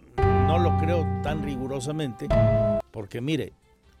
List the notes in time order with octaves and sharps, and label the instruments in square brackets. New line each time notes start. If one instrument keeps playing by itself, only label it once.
[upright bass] F#2 B2 [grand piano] G4
[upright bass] G#3
[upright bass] A2 G#3 [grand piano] E5